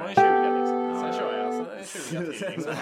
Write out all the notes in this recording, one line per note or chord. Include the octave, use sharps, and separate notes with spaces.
B3 G4 A4